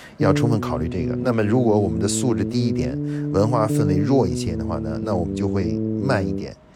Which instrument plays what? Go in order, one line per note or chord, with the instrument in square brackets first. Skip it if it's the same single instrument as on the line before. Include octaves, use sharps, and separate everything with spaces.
[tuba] D3
B2
B2
A2
B2
D3
D3
B2
A2
G2
A2
G2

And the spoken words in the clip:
要充分考虑这个。那么，如果我们的素质低一点，文化氛围弱一些的话呢， 那我们就会慢一点，